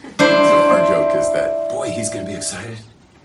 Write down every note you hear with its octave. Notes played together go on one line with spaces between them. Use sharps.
D4 E4 C5